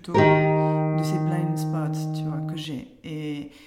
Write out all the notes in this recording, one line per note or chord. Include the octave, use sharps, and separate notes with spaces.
D#3 G4 A#4